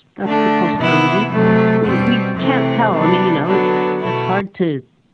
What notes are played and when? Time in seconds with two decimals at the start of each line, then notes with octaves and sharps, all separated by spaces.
0.23 D3 A3 D4
0.77 C3 E3 B3 E4
1.31 C3 F#3 A3
1.84 B2 G3 C4
2.38 C3 E3 A3 C4
2.91 C3 E3 G3 B3 D4
3.45 D3 F#3 B3 D4
3.99 B2 A3 E4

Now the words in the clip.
that's a possibility. We Okay. we can't tell. I mean, you know, it's it's hard to.